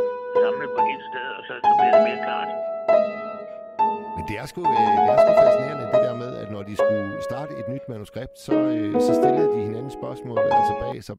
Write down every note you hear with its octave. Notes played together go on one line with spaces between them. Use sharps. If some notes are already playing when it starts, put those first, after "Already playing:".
Already playing: B4
B4
A5
G#5
F#5
E5
E5
D#5
A5
A5
G#5
G#5
F#5
D#5
E5
D#5
E5
D#5
D#5
C#5
D#4
B3
E4
F#4
G#4
C#5
G#5